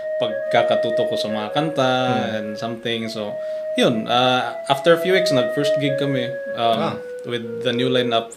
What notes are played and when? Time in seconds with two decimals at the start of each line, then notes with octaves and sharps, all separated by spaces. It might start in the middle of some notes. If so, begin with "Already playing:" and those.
Already playing: D#5
0.29 C#5
0.41 D#5
1.20 D#5
1.28 C#5
1.39 B4
1.48 C#5
1.97 C#5
3.02 E5
3.14 D#5
3.92 E5
4.07 E5
4.23 E5
4.37 E5
4.53 E5
4.68 E5
4.84 E5
5.00 E5
5.08 D#5
5.86 C#5
6.63 B4
7.41 A#4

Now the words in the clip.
pagkakatuto ko sa mga kanta and something. So, yun. Uh, after a few weeks, nag-first gig kami um, Ah. with the new lineup